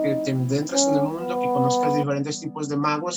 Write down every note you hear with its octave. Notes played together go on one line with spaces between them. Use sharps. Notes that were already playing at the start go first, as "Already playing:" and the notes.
Already playing: D#4
C#4
B3